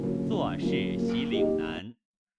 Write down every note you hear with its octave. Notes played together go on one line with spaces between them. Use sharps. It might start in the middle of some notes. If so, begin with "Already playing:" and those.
Already playing: D3 F#3 A#3 C#4 E4
D3
F#3 A#3 C#4 E4
A#3
D#4 G4